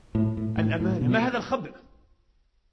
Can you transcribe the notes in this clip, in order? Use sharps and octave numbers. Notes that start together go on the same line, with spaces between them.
A2
A2
A2
A2
B2